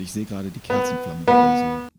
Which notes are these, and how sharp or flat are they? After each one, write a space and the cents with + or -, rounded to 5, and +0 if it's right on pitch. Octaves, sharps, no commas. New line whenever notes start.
B3 +15
B3 -20